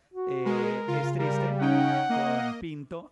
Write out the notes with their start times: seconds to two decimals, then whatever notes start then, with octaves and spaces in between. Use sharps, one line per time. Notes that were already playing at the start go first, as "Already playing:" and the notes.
0.13 F#4
0.46 G#3 A#4
0.88 C#3 F4
1.19 G3 A#4
1.61 C#4 D#4 F#5 G5
2.09 A#3 D#5